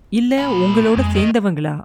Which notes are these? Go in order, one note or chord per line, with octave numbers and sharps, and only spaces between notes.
A#2 B5
A2 A#3
F2 G#3
A#4 D#5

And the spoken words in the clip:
இல்லை உங்களோட சேர்ந்தவங்களா?